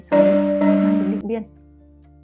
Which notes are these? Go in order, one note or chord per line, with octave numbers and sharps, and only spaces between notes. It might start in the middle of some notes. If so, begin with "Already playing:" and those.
G3 D4 D5
G3 D4